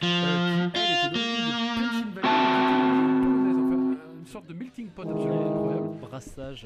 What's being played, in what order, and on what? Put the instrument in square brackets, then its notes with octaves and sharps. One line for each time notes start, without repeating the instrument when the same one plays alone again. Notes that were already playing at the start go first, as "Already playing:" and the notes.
[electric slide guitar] F3
F4
A#3
C4 F#4 E5 A5
[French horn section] D#3 E3 G#3